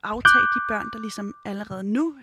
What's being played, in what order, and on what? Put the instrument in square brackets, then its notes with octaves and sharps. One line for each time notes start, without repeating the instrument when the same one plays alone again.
[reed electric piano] D6 F#6 G6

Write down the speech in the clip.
aftage de børn, der ligesom allerede nu,